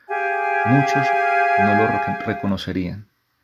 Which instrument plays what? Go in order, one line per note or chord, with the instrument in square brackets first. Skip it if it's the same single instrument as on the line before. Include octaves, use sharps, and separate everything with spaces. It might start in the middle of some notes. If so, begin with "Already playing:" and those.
[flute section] G4 G#4 F5 G#5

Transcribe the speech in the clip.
Muchos no lo reconocerían.